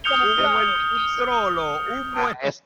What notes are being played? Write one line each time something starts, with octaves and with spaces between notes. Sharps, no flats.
D#6 F6 G6 C#7 F7 G7